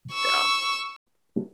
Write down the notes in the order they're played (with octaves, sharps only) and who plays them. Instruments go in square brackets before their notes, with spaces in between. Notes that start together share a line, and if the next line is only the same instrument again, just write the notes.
[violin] C#6 E6